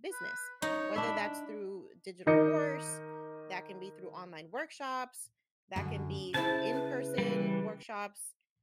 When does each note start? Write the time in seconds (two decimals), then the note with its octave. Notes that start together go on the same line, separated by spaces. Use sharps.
0.12 B4
0.62 D#4 C#5
0.96 D4 E5 B5
2.27 D#3 A#4 D#5 D6 G6 C#7
5.76 F#2 D3
6.34 C#3 E4 C5 A5
6.73 B4
7.18 E3 G3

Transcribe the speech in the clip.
business, whether that's through digital course, that can be through online workshops, that can be through in person workshops.